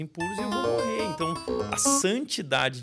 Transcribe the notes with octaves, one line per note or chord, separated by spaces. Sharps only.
A5
G#3
F4
A#2
C5
D#4
C#6
E4
B1
G#2
D#6
C#4